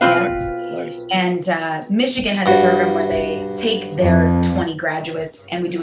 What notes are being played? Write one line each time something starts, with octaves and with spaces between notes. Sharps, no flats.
B2 C4 F4 B4 F5
G2 F#4
F2